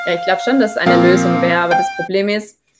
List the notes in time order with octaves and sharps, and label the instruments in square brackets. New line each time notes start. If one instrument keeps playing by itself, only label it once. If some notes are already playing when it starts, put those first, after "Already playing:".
Already playing: [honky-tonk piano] F5
A#2 F3 C4 F5
G5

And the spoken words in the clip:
Ja, ich glaube schon, dass es eine Lösung wäre, aber das Problem ist,